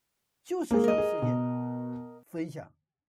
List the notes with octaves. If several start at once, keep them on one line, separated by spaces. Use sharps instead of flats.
G#3 A#3
A#4 D#5
G#4
B2